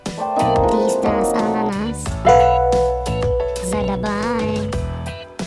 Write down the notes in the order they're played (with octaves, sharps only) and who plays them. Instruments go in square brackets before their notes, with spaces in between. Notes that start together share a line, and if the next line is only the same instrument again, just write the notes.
[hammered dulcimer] A3 C5 D5 G5
A#3 C4 D#4
E3 F3 G#3
F#3 A#3 D#4
F#4 A4
[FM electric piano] B1 B4 [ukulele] A4 F5 F#5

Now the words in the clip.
Dies, das, Ananas. Sei dabei.